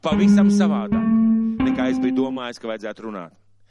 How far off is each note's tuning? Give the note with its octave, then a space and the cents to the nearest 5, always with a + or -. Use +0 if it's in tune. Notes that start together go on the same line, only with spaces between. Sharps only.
G#3 -35
A3 +30
C4 -15